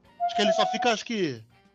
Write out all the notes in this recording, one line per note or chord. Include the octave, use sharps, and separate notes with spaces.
F5
F5
E5
F#5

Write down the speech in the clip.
Acho que ele só fica, acho que...